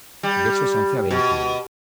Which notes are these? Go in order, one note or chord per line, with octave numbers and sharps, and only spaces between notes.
G3
B2